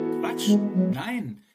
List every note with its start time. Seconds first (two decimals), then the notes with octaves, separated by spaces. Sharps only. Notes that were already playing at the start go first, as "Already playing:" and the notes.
Already playing: E3 B3 F#4 A4
0.46 G#3
0.74 F#3